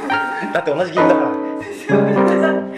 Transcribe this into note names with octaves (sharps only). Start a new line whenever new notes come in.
G5 A#5 F6
C#4 D#4 A4 B4 D#5
C#3 G3 G#3
G3 C4 A#4